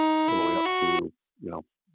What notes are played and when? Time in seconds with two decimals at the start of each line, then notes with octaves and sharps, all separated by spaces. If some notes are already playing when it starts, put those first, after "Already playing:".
Already playing: D#4
0.28 E4
0.65 F#4